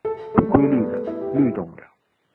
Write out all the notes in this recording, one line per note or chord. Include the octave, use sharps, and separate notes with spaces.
A4
A3
G3
A3
B3
B3
E4
G4
E4